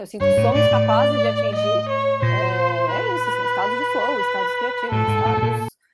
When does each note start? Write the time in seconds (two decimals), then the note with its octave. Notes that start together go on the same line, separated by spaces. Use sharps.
0.21 G2 C#5
0.37 A2
0.54 A2 D5
0.71 A2
0.88 D5
1.55 D#5
1.89 C#5
2.22 A#2 C5
2.90 B4
4.91 A2 A4
5.08 G#2
5.25 A2
5.37 A2
5.42 A#2